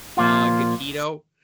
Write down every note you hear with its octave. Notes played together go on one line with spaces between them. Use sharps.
A#2 F3 A#3 F4